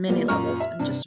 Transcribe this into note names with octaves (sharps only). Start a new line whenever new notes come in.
G3 A#3 B3 F4
F#2 A#2 F4 A#5 C#6 F6
E5
G2 C3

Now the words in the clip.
many levels in just